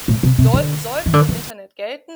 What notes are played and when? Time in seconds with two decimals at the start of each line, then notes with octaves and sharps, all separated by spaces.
0.08 A2
0.23 C3
0.38 C3
0.53 D3
1.06 E3
1.13 D3
1.28 E3